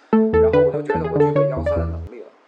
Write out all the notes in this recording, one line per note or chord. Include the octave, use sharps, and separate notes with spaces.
A3 A4
E2 A4
D3 B4
D3
A4
E2
G#4
D3 A4
D3 C#5
E2
D5
E2